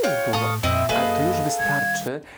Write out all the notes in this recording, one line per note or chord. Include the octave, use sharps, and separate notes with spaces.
F4 C#5 G5
A2 A4 F5 C#6 D#6
F2 A#2 C4 E4 D#5 E6
F#2 A#3 G#4 A4 B4 D#5 F5
D#3 G3 G#6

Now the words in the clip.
jest dużo, ale to już wystarczy,